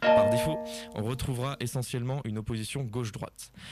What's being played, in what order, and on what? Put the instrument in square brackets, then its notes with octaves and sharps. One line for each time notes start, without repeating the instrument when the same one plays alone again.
[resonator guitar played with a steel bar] A#3 D#5 A5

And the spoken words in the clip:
Par défaut, on retrouvera essentiellement une opposition gauche-droite.